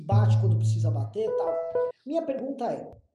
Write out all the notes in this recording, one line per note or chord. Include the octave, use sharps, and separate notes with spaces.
A2
B4
E5
B4